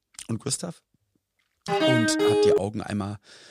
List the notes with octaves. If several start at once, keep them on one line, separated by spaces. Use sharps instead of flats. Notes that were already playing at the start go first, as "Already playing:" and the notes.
G3
D#4
G#4